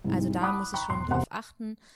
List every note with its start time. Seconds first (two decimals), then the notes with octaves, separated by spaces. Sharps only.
0.04 C2 G#2
0.42 F#5 A5 B5 D6 D#6 F#6
0.74 G5 A#5 B5 C#6
0.89 E1 C6
1.08 E1 C3 A#4 C5 F#5 C6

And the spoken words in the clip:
Also da muss ich schon drauf achten,